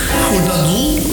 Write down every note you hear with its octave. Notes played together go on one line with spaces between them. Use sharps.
G#3 C4 C#4 E4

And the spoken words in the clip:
voor dat doel.